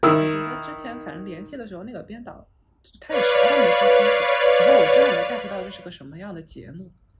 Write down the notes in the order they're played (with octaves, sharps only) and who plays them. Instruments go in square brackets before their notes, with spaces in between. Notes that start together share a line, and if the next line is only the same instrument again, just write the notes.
[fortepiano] D#3 E4 E6
[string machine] B4 C#5 D5 F5